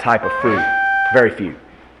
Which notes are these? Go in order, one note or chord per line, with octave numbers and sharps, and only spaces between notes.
C5
C#5
G5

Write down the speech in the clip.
type of fruit? Very few.